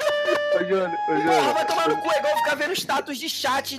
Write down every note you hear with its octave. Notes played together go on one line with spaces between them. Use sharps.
D5
G#5
A#5